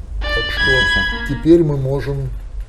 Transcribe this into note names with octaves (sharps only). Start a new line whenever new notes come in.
D5
B5 G#6
A#3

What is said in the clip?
Так что теперь мы можем,